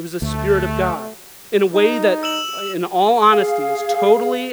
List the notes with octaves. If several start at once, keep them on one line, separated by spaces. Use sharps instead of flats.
D2 A3
D#4
E6 E7 F#7
G#4 F5